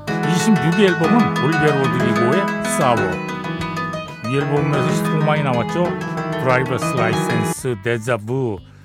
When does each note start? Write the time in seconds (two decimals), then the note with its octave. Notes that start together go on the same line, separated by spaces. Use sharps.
0.07 E3 G#3 F#4
0.23 A3
0.40 F#4
0.56 A3
0.72 F#4
0.88 F#4
1.03 E3 G#3 B3
1.19 B3
1.36 B3
1.52 F#4
1.67 D#4
1.82 E3 B3
1.91 F#3
2.00 E3 G#3 E4
2.16 B3
2.32 E4
2.48 E4
2.65 B3
2.81 E4
2.97 D#3 F#3 F#4
3.12 B4
3.29 B3
3.44 E3 B3
3.61 B3
3.77 B3
3.93 D#5
4.08 B4
4.24 D#5
4.41 D#3 E4
4.56 E3 B4
4.73 D#3 F#3 D#5
4.88 E3 G#3 D#4
5.05 B3
5.21 D#4
5.36 B3
5.53 G#4
5.69 B3
5.85 D#3 F#3 A3
6.01 E3 E4
6.17 D#3 E4
6.32 A3
6.49 A3
6.66 C#4
6.82 E3 D#5
6.97 D#3 F#3 D#5
7.13 E3 G#5
7.29 E3 G#4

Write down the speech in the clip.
26위 앨범은 Olivia Rodrigo의 Sour. 이 앨범에서 히트곡 많이 나왔죠. 드라이버스 라이센스, 데자부,